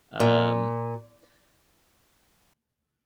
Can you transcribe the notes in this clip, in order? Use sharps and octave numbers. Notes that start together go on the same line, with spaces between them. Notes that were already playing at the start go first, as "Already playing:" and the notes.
A#2